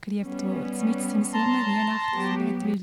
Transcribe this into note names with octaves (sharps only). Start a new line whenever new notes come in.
G3 B3 C#4
A5 A#5 C6
F#3 B3 G4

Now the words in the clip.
geliebt, die mit im Sommer Weihnachten feiern, weil